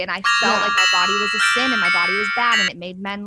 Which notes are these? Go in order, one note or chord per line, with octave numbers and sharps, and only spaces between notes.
C#6 D6 F6 G#6 A#6 F7
E6 A#6 B6 E7 F#7
F6 G6 A6 D7
C#7
G#6 A#6 B6 F7 F#7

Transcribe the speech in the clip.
And I felt yeah. like my body was a sin and my body was bad and it made men